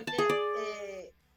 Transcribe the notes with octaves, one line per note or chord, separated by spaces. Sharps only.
A5
G#4
D5